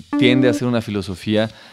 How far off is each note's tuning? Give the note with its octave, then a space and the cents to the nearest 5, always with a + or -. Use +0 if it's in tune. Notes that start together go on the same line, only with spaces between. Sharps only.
D4 -15